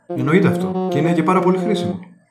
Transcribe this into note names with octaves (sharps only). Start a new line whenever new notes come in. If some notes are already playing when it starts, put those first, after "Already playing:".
F3
D#3
D#3
F3
F#3
F#3
F3
F3
D#3
F3
F#3
F3
F3